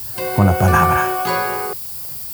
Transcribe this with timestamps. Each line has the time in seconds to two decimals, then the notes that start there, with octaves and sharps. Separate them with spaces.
0.18 F#4 C5
0.68 D5
1.25 G#4 B4 C#5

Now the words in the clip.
con la palabra?